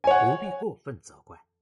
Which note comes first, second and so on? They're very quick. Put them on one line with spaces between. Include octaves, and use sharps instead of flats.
G#5 C#5 F#5